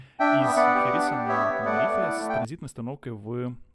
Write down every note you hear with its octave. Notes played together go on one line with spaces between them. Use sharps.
D4 E5 G5
B3
E5
B3 D5 F#5
G4
D4
G4
B3 C#5 E5
B3
A3 D5 F#5
A3
E4
A3
G5